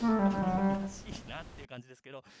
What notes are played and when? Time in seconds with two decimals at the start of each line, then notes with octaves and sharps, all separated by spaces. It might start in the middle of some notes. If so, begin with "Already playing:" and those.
0.01 A#3
0.08 A3
0.19 G3
0.31 G3
0.42 F#3
0.57 G3